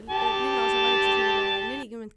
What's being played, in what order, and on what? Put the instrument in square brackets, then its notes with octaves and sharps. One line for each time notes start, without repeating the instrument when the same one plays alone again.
[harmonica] G4 A5